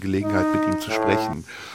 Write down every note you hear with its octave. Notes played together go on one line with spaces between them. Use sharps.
D#4
A2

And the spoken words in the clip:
Gelegenheit, mit ihm zu sprechen.